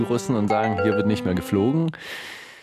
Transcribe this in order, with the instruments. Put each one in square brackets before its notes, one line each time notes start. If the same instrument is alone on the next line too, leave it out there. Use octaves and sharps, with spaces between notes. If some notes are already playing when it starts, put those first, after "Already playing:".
Already playing: [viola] G3
[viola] A3 [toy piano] G5
[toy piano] F5
B4
B4
[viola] B3
C4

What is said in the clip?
Russen und sagen, hier wird nicht mehr geflogen,